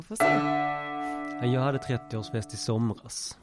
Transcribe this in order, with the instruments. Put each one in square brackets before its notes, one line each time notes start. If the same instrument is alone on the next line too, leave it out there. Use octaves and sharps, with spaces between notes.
[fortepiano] D3 [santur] E5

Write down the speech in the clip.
får se. Ja, Jag hade 30-årsfest i somras.